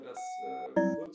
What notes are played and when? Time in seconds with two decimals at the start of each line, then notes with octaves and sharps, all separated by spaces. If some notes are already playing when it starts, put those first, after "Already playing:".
0.17 F#5
0.76 F#3 G3 C4 E4 D5